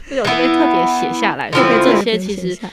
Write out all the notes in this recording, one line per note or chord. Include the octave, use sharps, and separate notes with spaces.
E3 B3 E4
D3 F3 C4 E4